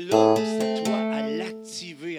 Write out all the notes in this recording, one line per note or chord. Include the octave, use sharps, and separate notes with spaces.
A2 G#4
A3
C4
A3